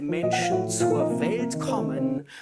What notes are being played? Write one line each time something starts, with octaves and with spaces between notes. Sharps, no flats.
F3
A#2 D#5
F#5
F3 F5
A2 F#4
F3
A#2 F4
A4
F3 D#4
C3 A#3
A#3
F3
C3 A#3
D#3
C3 C4
A3
D#3
C3 C4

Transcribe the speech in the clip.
Menschen zur Welt kommen